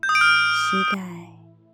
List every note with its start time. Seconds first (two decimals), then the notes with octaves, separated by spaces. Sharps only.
0.03 G6
0.09 D#6
0.15 D7
0.21 F6